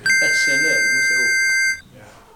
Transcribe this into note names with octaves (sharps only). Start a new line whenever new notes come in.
G6 C7